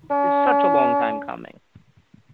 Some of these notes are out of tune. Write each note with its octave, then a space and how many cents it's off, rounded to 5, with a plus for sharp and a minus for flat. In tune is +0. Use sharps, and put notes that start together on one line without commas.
C#4 +45